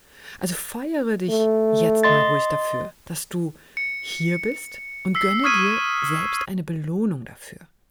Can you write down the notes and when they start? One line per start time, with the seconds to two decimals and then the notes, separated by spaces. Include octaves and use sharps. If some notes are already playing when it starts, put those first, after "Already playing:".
1.30 A3
2.03 D#5 C6 A6
3.77 C#7
5.15 E6 B6 C7
5.44 C#6 D#6 F6 G#6 B6 D#7